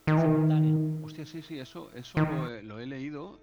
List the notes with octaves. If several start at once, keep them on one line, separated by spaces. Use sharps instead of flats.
D#3
E3
D#3
D#3